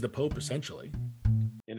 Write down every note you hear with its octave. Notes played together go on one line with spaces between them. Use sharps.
D3
B2
A2